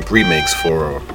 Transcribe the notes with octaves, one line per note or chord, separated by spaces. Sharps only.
G5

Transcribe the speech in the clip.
remakes for